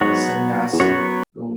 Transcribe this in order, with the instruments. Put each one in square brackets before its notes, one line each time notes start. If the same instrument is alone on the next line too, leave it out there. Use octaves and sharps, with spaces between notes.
[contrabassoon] G#2 [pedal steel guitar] F#3 B3 F#4 C#5
[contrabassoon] E2
[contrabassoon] F#2 [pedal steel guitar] F#3 B3 F#4 C#5